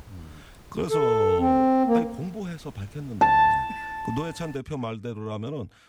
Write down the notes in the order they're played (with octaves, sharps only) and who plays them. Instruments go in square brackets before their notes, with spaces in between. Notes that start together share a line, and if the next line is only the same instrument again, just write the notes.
[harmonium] A4
C4
A#3
[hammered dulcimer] A5